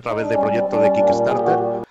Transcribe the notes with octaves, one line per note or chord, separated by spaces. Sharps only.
D#4
D4
G3 C#4
C4
G3
D4
C#4
A#2 D4
C#4
A#2 G#4
G4
F#4
G4
G3